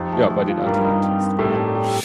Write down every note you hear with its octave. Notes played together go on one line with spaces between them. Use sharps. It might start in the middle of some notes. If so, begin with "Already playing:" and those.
Already playing: F2 F3 D#4 G4
A3
A4
F3
G2 G3 A#4
D#4
C4
C4
A2 A3 G4
D4
G3